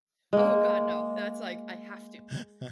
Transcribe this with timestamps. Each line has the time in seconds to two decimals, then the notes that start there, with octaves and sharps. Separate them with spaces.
0.33 G#3 A#3